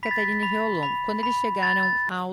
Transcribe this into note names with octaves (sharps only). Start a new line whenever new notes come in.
B5 B6
A6
B6
B5
B5
B5
B5 A6
A6